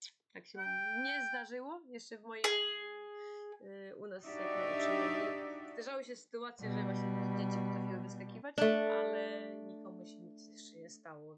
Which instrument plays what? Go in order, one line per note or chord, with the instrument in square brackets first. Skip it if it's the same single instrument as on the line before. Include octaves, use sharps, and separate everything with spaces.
[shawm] G5
[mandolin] G#4
[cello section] D4 D#4 F#4 G4 D5 E5
[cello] B2 G3
[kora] A3 D4